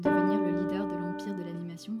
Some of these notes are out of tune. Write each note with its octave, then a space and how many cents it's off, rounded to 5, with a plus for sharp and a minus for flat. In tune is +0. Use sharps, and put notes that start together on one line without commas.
G3 -10 D4 +15 D5 -10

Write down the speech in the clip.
devenir le leader de l'empire de l'animation